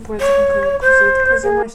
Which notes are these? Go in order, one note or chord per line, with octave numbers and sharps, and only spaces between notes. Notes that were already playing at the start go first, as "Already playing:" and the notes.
C#5
C5
G#4